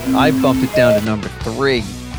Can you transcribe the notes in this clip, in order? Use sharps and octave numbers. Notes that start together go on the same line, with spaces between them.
C4
D#5